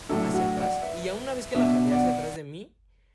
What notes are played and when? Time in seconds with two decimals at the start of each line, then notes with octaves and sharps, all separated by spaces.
0.09 A2 F#3 D4 E4 A4
0.34 F#4
0.57 D5 F#5
0.81 B4 E5
1.54 B2 B3 D4 B4 E5
1.91 D5 F#5